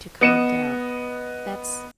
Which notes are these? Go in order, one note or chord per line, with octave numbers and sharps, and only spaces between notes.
B3 D#5 C#7 D#7 E7